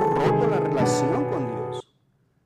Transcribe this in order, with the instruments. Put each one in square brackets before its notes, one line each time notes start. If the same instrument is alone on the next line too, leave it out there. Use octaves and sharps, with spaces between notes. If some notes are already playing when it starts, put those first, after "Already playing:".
Already playing: [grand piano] E3 [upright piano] G#4 A4
[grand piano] C3 D#3 G#3 [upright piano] G#4
[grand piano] B2 F#3 B3 D4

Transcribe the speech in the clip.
roto la relación con Dios.